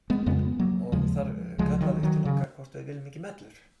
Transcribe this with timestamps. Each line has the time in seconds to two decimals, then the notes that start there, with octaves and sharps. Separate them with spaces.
0.10 G#3 B3
0.26 F2 C#3 G#3 B3
0.59 F#3 A#3
0.92 D#2 C#3 F3 G#3
1.58 C#2 C#3 F3 G#3
1.81 D#3 F#3
2.03 D#3 F#3
2.25 C#3